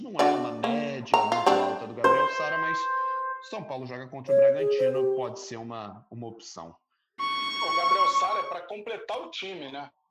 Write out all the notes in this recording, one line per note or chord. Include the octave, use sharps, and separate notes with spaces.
D4 F#4 D5
A#3
A#5
F4
G3 C4 D4
C5
C#5
G#4
C5
G4
C#6